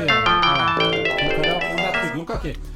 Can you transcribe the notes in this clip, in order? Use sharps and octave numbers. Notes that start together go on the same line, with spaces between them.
A3 F5
F3 G5
E3 G5
E3 G5
A5
A1 G5
G1 F5
F2 E5
D5
G1 C5
E2 D5
E2 E5
E2 F5
A#3 E5